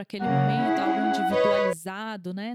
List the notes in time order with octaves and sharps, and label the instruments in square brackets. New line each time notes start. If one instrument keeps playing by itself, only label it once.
[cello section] C#3 A#3 [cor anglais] F#5
[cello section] C#4 E4 G#4
[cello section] B4 C#5 [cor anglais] D#5